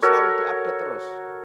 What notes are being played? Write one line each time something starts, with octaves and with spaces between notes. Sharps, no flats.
F#4 A4 A#4 C#5